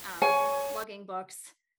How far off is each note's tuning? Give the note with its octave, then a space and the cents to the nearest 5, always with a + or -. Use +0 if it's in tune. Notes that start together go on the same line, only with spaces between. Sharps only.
C#5 +10 G#5 +20